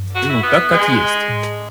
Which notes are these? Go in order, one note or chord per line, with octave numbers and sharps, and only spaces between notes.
F#4
E4
B3
G#3